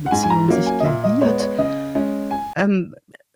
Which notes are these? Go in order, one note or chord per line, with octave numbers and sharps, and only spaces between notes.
F#5
G#2 G#5
G#5
A#5
F#3 A#3 C#4
G#5
D#5
A#2 E5
D#5
G#3 B3 C#5
C#5
C#3 D#5
G#3 C#4
G#5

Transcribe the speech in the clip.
Beziehung sich geriert. Ähm,